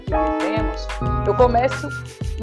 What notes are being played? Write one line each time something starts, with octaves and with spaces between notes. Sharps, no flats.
D#4 A4 D#5 G#5 C#6
D#2 B2 G#3 D#6
F6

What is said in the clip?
que vivemos, eu começo a